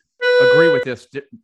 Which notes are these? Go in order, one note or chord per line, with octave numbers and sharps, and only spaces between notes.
B4